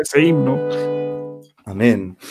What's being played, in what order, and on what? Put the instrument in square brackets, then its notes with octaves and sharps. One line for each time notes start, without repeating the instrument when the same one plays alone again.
[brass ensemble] D3 G#3 B3 B4